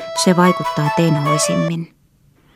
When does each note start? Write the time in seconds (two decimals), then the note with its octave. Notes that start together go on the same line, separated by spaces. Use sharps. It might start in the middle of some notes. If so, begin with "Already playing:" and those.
Already playing: E5
0.16 B5
0.44 C#6
0.65 B5
0.85 A5
1.26 D5 C#6
1.34 E5
1.43 D5